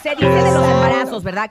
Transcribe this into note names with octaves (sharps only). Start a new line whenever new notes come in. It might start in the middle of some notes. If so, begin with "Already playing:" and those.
F2 C3 C4 G4 C#5 B5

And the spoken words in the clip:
se dice de los embarazos, ¿verdad?